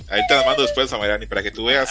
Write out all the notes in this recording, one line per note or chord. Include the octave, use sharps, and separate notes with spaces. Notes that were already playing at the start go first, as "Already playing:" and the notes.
F#5
F5
E5
D#5
D5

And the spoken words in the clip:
Ahí te la mando después, Samarani, para que tú veas.